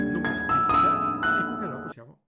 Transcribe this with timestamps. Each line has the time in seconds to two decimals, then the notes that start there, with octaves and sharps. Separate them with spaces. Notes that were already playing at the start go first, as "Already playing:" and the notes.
Already playing: D#2 D3 G3 G#6
0.25 G#6
0.49 E6
0.69 D#6
0.74 E6
1.23 F#6